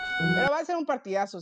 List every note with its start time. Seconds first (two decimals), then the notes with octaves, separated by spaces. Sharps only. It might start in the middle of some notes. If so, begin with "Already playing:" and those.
Already playing: F#5
0.20 E3
0.24 F#3